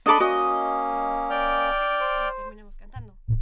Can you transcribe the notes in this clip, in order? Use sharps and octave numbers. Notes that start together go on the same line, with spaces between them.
D4 A4 D#5 B5 D6
A#3 C#4 F#4 D#5
D5 G5 F6
C5